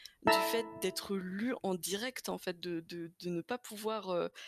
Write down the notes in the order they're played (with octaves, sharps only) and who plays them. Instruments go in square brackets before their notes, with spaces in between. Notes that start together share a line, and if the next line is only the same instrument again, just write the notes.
[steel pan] E4 A4 E5 A5 A#5 E6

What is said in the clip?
du fait d'être lu en direct, en fait, de, de, ne pas pouvoir euh,